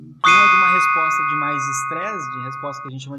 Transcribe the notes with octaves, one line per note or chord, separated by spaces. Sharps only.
C#6 D#6 F#6 C7 C#7 D#7